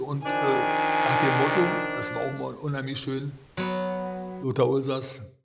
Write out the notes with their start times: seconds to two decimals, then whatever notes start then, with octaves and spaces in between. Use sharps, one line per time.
0.24 D#3 F3 D4 G#5
3.57 F#3 B3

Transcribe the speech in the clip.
Und äh, nach dem Motto, das war auch mal unheimlich schön, Lothar Ulsers